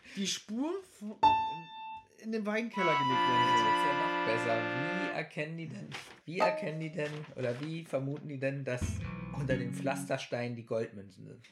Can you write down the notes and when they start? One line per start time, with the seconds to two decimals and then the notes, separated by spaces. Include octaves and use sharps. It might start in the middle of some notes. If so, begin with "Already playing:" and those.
1.23 A5
2.78 C#5 E5 F#5 B5
3.09 F3 D4
6.40 D#4 A5
8.81 E2 G#2 B2 A3
8.99 B1 E3 F3
9.50 C#3 F#3 C#4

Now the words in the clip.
die Spur vo- in den Weinkeller gelegt werden Jetzt soll. wird's ja noch besser. Wie erkennen die denn, wie erkennen die denn, oder wie vermuten die denn, dass unter dem Pflasterstein die Goldmünzen sind?